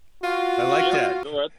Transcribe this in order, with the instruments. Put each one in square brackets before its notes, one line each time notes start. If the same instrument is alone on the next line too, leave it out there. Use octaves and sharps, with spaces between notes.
[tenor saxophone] F4 [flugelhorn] F#4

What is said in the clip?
I like yeah, that. Go ahead.